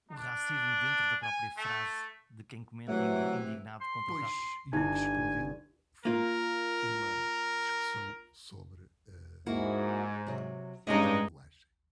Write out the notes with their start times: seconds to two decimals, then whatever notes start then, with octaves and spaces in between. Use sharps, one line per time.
0.11 D4
1.23 G#5
1.57 A3
2.88 C3 E3 F#3 A3 F#5
3.81 C6
4.73 G1 D#4 E4 G#5
6.05 A#3 F4 A#4
9.46 G#2 A#3 E4 F#4
10.26 C3 F#3
10.87 G2 G#3 C#4 D#4 G4 D#5